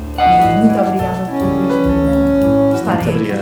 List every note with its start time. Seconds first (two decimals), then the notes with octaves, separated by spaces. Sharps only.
0.18 D#5 F#5
1.30 C#4